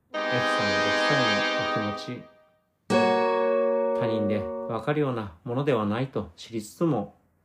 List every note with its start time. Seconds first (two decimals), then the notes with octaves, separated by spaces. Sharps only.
0.13 G#3 B3 C4 D#4 G4 G#4
2.90 A#3 F#4 C#5